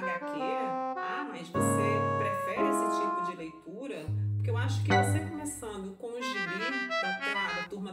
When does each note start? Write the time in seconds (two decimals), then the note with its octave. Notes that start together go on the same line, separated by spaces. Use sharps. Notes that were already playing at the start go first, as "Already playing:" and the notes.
0.02 C5
0.21 D4
0.39 C4
0.96 F#4
1.54 G#2 C#3 A#3 C#5
2.56 G#3 E4 F4 G#4
4.08 G#2
4.90 G2 F#5 B6
6.21 C5
6.34 G4
6.46 F4
6.59 E4
6.71 G4
6.90 E5
7.03 G5
7.21 C#4
7.35 B5
7.48 G#4